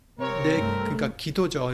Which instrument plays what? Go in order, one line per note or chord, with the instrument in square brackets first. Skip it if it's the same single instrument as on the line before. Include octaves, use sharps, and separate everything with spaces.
[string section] C3 C#5 [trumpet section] C4 A#4
[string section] G2 A3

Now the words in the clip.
내 그러니까 기도죠.